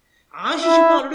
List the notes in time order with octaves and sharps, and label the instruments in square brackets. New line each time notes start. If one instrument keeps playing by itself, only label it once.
[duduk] E4 [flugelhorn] E5